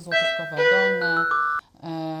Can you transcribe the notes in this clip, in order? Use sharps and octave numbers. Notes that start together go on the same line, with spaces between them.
E5 G6
B4
F#6
E6
D6